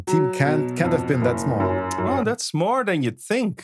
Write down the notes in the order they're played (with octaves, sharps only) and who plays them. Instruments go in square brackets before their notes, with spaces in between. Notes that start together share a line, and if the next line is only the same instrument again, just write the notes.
[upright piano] F#3
B2
F2
F#1
F#2
F#2